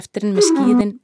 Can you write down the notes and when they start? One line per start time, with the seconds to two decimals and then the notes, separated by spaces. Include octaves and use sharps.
0.35 G#4
0.44 E4
0.55 C#4
0.64 B3